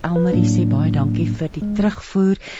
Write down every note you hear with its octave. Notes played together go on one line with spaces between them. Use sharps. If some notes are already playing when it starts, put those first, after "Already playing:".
B4
A2 F#3 A#3 D4
G#3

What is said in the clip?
Elmarie sê baie dankie vir die terugvoer.